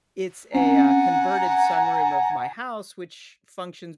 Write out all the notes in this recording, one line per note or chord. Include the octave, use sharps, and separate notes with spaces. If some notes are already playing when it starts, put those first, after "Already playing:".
C4 C#4 F#5 G#5 A#5